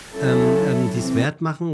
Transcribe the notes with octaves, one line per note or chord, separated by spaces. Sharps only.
F#3 C#4 E4 A4
C3 E3 C4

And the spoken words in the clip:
ähm, ähm, die es wert machen.